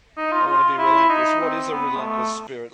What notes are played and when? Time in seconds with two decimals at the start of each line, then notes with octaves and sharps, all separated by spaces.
0.17 D#4
0.32 F4
0.47 F4
0.78 E4
1.09 D#4
1.40 C4
1.71 B3
1.97 G#3
2.01 A3